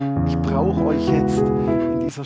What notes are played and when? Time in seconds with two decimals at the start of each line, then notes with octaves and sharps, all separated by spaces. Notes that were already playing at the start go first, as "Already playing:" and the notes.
Already playing: C#3
0.16 E2
0.46 G#3
0.77 B3 E4
1.07 C#2 F#4
1.37 B2 G#4
1.68 B3 E4